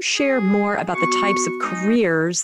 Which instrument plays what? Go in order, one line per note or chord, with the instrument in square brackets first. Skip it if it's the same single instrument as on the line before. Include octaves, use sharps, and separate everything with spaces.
[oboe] G#4
[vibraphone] B3 F#4 [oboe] C#6
[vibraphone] G#3 [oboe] D#4